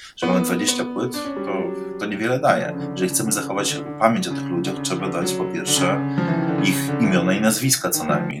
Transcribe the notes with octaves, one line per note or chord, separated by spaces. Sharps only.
B3
B3
D4
C#4
G3
F#3
F#3
F3
D3
C#3
D3
D3
C#3
D3
C#3
D3
D3
D3
C#3
D3
C#3
D3
F#3
D3
C#3
C#3
F3
E3
D#3
D3
C#3
C#3
D3
E3
D#3
F3